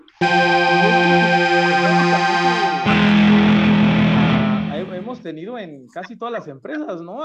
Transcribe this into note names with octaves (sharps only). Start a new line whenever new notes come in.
F3 G5 D#7
E2 G#3